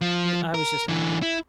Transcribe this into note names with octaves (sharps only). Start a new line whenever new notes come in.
F3
A#4
D3 E3
E4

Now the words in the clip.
I was just angry.